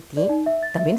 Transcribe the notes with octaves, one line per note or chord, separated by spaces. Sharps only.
D5
D#4
E5
A6
E5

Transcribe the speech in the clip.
ti, también